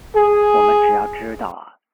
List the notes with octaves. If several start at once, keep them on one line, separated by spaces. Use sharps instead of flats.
G#4